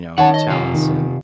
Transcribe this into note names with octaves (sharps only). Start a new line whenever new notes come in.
D#3 C#4 C#5 F#5 A5
D#5
C3 F4
D#3